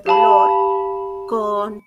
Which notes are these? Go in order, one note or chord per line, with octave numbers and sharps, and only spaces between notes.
G4 F5 A5 B5